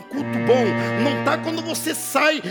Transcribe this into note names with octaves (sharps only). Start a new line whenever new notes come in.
A#2 A#3